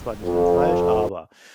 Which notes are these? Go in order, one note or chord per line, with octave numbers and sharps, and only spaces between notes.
F2